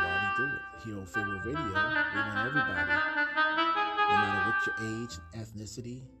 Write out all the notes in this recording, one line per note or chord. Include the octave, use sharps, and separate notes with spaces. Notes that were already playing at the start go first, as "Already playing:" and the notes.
Already playing: G4
G4
E4
D#4
D#4
D4
C#4
C4
C4
D4
D4
D#4
D4
D#4
E4
G#4
G#4
G#4
G4